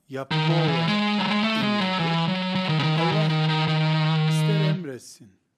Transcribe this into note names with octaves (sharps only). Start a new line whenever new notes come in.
D#3
D#3
E3
G#3
F#3
G#3
A3
G#3
F#3
E3
F#3
F#3
D#3
C#3
D#3
E3
D#3
D#3
D#3
D#3